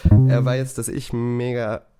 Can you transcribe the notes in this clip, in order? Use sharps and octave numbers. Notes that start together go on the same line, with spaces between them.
E2
G#2
C3